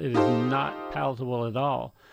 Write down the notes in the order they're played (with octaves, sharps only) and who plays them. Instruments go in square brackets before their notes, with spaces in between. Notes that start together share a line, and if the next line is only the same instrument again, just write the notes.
[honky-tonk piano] D#4 F4 G4 A4 C5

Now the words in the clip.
It is not palatable at all.